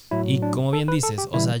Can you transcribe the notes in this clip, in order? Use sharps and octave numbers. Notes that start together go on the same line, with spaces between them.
A2 F#3 E4
D4
A4
B4
A4
G4
C#3 E3 G3 E4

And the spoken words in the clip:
Y como bien dices, o sea,